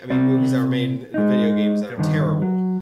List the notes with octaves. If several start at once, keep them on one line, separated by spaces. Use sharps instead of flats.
C3 C4 D5
G#3 D#4
G2 D3 D#3
F#3